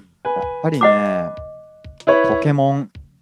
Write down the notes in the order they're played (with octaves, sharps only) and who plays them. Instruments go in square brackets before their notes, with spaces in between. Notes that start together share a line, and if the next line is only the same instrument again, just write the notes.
[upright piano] B4 G#5
[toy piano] D#5 F#5 D6
[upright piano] E4 B4 C#5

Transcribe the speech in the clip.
やっぱりね、ポケモン、